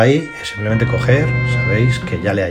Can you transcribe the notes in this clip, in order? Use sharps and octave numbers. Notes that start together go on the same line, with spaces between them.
A#4
A1 D2 B2 A#4
C5
A#2 F3 F#3